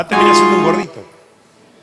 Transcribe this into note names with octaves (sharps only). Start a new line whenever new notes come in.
G#3 D#4 F4 F#4 G#5